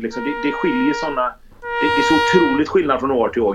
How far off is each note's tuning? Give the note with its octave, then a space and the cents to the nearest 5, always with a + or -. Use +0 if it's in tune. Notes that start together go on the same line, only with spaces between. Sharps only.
A#4 +15
A#4 +20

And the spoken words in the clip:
Liksom, det, det skiljer såna... Det, det, är så otroligt skillnad från år till år.